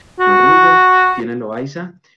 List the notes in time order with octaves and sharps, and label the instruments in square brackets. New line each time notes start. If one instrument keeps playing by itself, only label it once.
[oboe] F#4